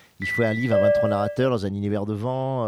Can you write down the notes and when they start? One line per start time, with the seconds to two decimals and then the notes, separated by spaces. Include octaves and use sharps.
0.22 B6
0.71 D5